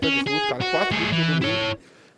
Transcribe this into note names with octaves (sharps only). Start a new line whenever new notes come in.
C#4
G#4
F#4
A3 G#4
E3
E4 C#5